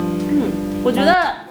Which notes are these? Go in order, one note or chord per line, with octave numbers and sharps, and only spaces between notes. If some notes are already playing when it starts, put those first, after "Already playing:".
Already playing: G2 F3
G3